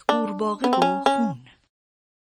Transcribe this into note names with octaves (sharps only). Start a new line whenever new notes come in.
D4
B3
C4
C#4
C#4